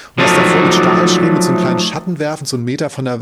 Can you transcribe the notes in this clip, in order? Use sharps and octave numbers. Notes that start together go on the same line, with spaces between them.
F3 F#3 A3 D4 D#4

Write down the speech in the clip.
Und hast davor mit Stahlstreben, mit so einem kleinen Schattenwerfen, so einen Meter von der